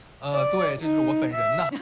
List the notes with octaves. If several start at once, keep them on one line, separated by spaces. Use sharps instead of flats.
D5
D#4
E5